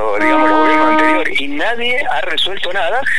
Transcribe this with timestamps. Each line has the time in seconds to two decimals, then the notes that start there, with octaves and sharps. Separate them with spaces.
0.18 D#4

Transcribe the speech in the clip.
digamos los gobiernos anteriores y nadie ha resuelto nada.